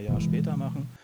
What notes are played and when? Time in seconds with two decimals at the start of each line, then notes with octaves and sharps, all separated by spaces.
0.08 B2 E3 G#3